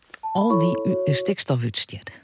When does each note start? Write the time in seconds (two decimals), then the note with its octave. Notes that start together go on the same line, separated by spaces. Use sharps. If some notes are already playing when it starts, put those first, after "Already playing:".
0.23 A5
0.37 B5
0.50 E4 A4 C#5 C#6
0.87 F#4 C#5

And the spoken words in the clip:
al die stikstofuitstoot.